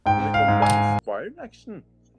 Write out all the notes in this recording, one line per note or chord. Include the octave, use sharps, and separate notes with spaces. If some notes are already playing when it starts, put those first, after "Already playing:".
G#2 G5
F5
G#2
G#5